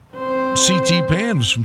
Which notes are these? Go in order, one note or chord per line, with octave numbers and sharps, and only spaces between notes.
C4 C5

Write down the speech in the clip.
CT Pan was from